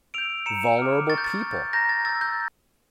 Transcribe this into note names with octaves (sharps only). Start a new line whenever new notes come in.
E6 G6 D7 F7
A#5 C#7 E7
D6 F6
C#6 A6
G6
A6
G6
A#5 G6 A#6
A6
E6 G6 A6
G6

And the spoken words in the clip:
vulnerable people.